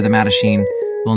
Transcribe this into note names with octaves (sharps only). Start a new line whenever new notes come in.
B4
B4
C#5
B4
A#4
G#4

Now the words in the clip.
of the Mattachine will